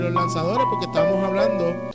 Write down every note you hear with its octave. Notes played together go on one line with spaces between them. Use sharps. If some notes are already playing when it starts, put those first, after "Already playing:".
Already playing: B2 G3 B3 E4
C#6
B5
D5
C#5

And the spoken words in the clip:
los lanzadores porque estábamos hablando